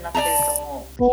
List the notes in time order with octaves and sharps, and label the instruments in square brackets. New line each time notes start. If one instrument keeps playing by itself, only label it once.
[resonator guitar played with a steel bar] D5 E5 A5 A#5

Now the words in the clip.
なってると思